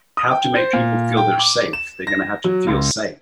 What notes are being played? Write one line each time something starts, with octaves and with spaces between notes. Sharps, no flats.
D#6
G5
C5
A#2
G5
D6
E7
A#6
F#3
C#2